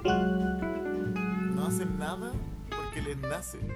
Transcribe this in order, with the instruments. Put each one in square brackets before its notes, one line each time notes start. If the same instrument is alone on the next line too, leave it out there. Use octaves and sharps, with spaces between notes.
[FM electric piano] F#3 G#3 F#4 F#6